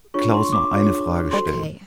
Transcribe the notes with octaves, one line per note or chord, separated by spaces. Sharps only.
D4 F4 G#4 C#5 C#6
C6
C#6
D6
D4 F4 G#4 C#5
F#4 A4 C5 C6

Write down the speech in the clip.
Klaus noch eine Frage stellen.